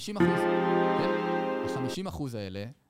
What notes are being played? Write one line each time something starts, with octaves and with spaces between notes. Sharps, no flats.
F3 G#3 C4 D#4 G4 C5